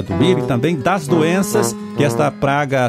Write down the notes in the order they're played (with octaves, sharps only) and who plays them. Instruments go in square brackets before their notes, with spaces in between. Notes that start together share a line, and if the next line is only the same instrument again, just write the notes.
[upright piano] E3
[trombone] B2 [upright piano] G3
[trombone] B2 [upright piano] G#3
[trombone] A#2
A#2